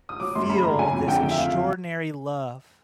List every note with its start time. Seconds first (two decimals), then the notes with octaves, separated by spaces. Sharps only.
0.09 D#6
0.20 F#3 D6
0.35 F#2 C6
0.50 C#3 B5
0.64 F#2 A#5
0.79 F#3 G#5
0.93 F2
1.08 D3 G5
1.23 F2
1.31 E5
1.37 F3 F5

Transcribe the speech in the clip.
feel this extraordinary love.